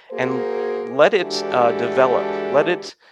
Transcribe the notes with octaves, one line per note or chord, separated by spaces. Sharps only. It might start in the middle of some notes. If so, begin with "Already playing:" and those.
A#3 F#4 G#4 A#4 C5
E3 G#3 D4 F#4 G4 A4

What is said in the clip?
and let it uh, develop. Let it